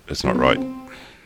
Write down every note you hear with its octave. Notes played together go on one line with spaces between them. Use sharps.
F#3
B3
C#3
C4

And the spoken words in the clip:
It's not right.